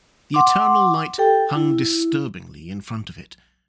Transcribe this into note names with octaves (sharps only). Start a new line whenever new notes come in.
F#5 C6 D6
G4 A4 G5
E4